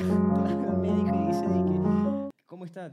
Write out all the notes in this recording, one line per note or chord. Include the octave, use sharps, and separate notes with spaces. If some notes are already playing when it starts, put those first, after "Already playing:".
Already playing: F#2
G#3
C#3
F3
F#2
G#3
C#3
F3
F#2
D#3
G#3
C#4